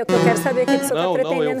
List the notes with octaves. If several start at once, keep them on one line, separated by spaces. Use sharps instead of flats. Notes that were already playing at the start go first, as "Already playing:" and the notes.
F#3
E3
C#4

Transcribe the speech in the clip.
O que eu quero saber é o que, que o senhor está não, eu pretendendo